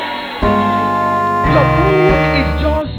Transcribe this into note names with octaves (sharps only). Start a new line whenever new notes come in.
G1 D3 G#3 F4
C2 D#3
D2 D4 C#5